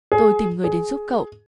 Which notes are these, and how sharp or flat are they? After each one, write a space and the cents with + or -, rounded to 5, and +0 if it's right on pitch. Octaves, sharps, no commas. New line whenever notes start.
G#4 +20
G#4 +15